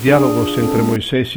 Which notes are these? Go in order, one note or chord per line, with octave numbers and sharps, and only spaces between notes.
D4 G#4
F4
C4 A4
G#3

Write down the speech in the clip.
diálogos entre Moisés